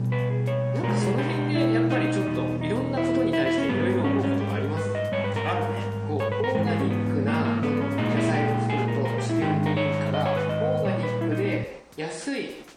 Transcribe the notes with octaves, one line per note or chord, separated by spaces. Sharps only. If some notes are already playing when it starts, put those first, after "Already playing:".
Already playing: B2 G3
B4
G#4
C#5
B2 G#3 A#4
G#4
G4
E4
D#4
E2 B2 G3
D#4
E4
E4
E4
C#4
G#2 G3 B3
C#4
C#4
G4
A#4
B4
D#5
G#2 G3 C#5
B4
A#4
C#5
B4
A#4
G#2 E3 G#3 A#4
G#4
C#4
B3
A#3
A#3
B3
C#4
A#2 G#3 D#4
E4
G4
G#4
A#4
A#4
G4
E4
G#2 D#3 G#3 G4
A#4
C#5
D#5
C#5
B4
D#5
A#2 G3 C#5
B4
E4
D#4
D#4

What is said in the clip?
なんかその辺でやっぱりちょっといろんなことに対していろいろ思うことがありますねあるね。こうオーガニックなもの野菜を作ると地球にいいからオーガニックで安い